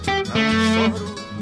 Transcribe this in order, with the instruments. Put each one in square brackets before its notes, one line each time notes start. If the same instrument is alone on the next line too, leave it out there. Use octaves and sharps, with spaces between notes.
[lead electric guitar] G4
A3